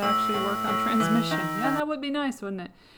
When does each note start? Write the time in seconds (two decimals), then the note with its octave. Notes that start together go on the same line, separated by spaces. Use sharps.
0.02 A2 E6
0.34 A2
0.68 A2
1.00 E3
1.31 D#3
1.64 D#3